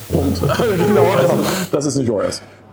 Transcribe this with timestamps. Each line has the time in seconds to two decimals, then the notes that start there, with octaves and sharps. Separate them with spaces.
0.10 F2
0.27 F2
0.45 A#2
0.63 A#2
0.80 A#2 G#4
0.90 F#4
0.96 A#2 G#4
1.14 C#3 C5
1.32 G#3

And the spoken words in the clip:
Punkt. genau, also, das ist nicht euers.